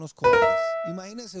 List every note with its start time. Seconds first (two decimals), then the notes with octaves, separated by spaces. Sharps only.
0.24 B4
0.33 A#4
0.42 E5